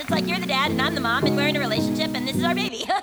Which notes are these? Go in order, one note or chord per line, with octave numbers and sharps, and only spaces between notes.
B2 F#3 A3
F#2 E3 A3
C#3 G#3 D#4 F#4
B2 G#3 D#4
B2 F#3 B3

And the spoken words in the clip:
It's like you're the dad and I'm the mom and we're in a relationship and this is our baby.